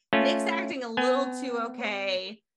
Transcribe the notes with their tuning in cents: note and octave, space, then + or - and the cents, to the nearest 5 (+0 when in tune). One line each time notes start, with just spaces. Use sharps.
A3 +0 C#4 +0 F4 +0
B3 +35 G#5 +10